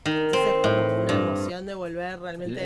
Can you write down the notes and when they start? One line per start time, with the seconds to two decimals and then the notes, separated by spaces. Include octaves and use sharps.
0.06 D#3
0.33 C4
0.64 A2
1.09 G2